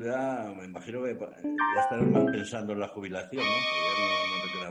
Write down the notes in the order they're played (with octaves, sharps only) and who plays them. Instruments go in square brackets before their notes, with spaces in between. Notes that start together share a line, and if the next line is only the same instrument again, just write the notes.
[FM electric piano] D4
A#5 C6 D6 G6 A6
C5 G5 F#6
C#3 G3 A3 B3 F#4
C4 C#4 E4 G#4 E5
G6
[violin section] D#5 C#6 D6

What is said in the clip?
ya, me imagino que ya estarás más pensando en la jubilación, ¿no? Porque ya no, te queda